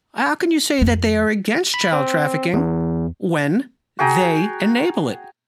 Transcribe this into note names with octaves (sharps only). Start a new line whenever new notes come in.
F2
B5
C4
E2
F#4 G#4 G5 A#5